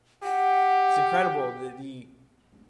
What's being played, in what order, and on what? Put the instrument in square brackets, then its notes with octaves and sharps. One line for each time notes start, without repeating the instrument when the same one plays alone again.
[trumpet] G4 [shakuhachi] F#5